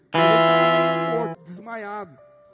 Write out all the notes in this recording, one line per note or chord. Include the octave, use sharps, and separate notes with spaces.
E3 F4 E5